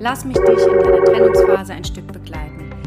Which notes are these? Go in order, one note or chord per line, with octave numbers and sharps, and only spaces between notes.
F#4 G4 A#4 C#5